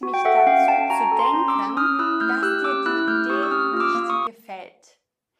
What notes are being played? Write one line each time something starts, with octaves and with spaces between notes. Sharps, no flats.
F#4
G5
A4 E5 F#5
C#4 F5 G5
C#4 G5 A5
F#4 G#5 A#5
A4
A#5 C6
C#4
D6 E6
C#4
C#4 D#6 F6
E4 E6 F#6
A3 F6 G6
G4 E6 F#6
C#4 D6 E6
E4 E6 F#6
A3 F6 G6
G4 C#6 D#6
E6
C#4 D#6 F6
F4 F6
D6 E6
A#3
C#6 D#6